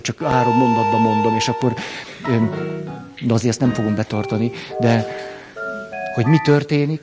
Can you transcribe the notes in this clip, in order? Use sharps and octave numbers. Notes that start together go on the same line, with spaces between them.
A#4 A5
E5 A#5 B5
G#2 D#3 F#3 F#4
E4 A#4
B3 C#4
D#1 G#3 B3 D#4
G4 G5 D7
G4 A4 D#5 F#5
A4 C#5 E5 F6
C#5 E5 F#5 G#6 D#7
A5 D6 D#6 A6 B6 D7